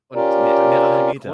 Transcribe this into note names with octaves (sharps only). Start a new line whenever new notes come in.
C#4 F4 G4 A#4 D5